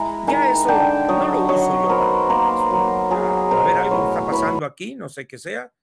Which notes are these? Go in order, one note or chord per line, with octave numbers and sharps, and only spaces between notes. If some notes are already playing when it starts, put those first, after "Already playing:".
Already playing: G#3 E4 G#5 A#5
D#3 G#5 A#5
D3 G5 A5
F#3 C#5 D#5
F#3 C#5 D#5
B3 A#4 C5
A#3 A#4 C5
F#3
F#3 G#4 A#4
B2 A#4 C5
A2 B4 C#5
A2 B4 C#5